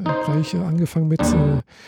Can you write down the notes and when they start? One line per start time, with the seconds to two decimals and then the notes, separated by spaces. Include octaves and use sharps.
0.06 D#4 C5
1.19 D#2 G3 D4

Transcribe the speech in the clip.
gleich äh, angefangen mit, äh,